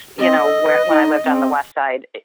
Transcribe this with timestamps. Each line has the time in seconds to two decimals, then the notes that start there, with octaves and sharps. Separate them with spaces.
0.19 C4 D#5
0.43 A4
0.65 B4
0.89 E4
0.94 D#4
1.24 C4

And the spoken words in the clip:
you know, where, when I lived on the west side,